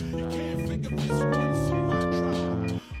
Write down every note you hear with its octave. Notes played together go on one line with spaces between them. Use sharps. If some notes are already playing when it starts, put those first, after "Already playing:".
Already playing: E2
E3
E3
C#2
D2
D2
D2 A#4
C#5
C#4 D5
A2
F4
F2 D5
F2
F2
A2